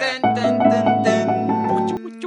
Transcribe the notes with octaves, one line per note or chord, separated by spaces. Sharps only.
A2 F#5
B3 E5
F#5
A2 E5
A2 F#5
F#3 E5
A2 F#5
A2 A5
A5
F#3 G5